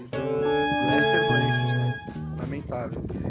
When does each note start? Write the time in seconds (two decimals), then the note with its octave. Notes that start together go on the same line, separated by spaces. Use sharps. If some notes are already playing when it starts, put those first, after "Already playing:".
0.13 D3 C#4
0.45 D4 G#5
0.88 C#3 A3
1.29 B2
2.15 D#2